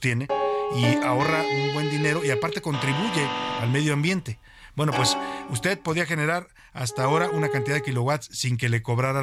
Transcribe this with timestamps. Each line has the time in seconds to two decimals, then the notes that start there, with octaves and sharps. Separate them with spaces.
0.29 G#4 C#5 G5
0.83 D4 D5
1.20 G#4 A6
2.74 B3 D4
4.92 G3 C#4 D4 F#4
6.92 G#4